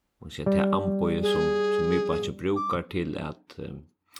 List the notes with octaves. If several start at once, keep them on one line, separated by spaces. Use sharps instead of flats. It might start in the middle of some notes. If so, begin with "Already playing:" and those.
G3
G#4
D6